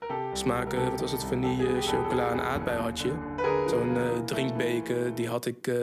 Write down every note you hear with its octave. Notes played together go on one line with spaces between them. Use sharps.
A#4
C3 G4 A4
C2
C2
A#4
C3 G4 A4
D#3
C2
E2 G4 A4
G#4
B2
G4
E2 A4
G#4
A4
E2 G#4
E2
F#1
D#2
D3
D3
B4
D3 G#4 A#4
F3
A#3
E3
A3
E3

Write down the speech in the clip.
Smaken, wat was het, vanille, chocola en aardbei had je. Zo'n uh, drinkbeker, die had ik